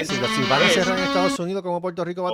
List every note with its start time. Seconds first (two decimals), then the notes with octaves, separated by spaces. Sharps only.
0.09 G3
0.24 A3
0.42 G3
0.51 G#3
0.59 A3
0.68 A#3
0.82 B3
0.97 C#4